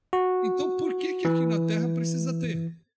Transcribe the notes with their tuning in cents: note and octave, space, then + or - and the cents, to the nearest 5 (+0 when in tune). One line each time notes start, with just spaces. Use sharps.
F#4 -10
E3 +5